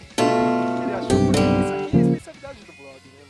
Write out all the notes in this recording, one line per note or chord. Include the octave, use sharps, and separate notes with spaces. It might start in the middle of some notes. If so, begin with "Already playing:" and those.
B2 A3 F4
B1 G2 C3 G4
D3 G3
C#3 F3 A#3